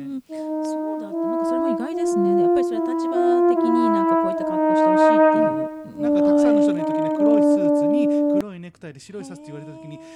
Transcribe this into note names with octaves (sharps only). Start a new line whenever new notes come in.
D#4
E4
F4
E4
F4
E4
D#4
D4
D#4
D4
D4